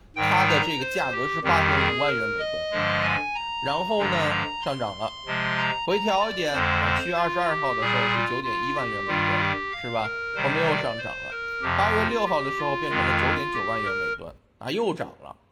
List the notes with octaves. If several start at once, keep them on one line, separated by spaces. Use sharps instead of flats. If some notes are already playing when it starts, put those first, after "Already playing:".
G#2 D#3 G3 G5
A#5
C5
G4
F2 D#3 G3 G4
G#4
A#4
D#5
G2 D3 F3 G#3
G#5
A#5
G2 D3 F3 G#3
A#5
C6
C3 F3 G#3
A#5
A#5
D5
F2 D3 G#3 C5
C5
F4
G4
A#2 G3 G#4
F4
F4
G4
G2 D#3 G3 F4
G4
F5
A#4
C3 D#3 G3 C5
D5
C5
A#4
F2 C3 F3 G4
F4
G4
F4
F2 D#3 G#3
G4
A#4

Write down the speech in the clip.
它的这个价格是八点五万元每吨啊，然后呢上涨了，回调一点，那七月二十二号的时候是九点一万元每吨，是吧？后面又上涨了，八月六号的时候变成了九点九万元每吨啊，又涨了，